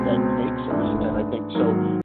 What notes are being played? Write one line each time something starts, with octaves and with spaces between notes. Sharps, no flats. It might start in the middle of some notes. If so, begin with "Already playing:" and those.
Already playing: C#2 B2 G#3 C4
G#2 E3 A3 D4
G#2 D#3 F#3 A#3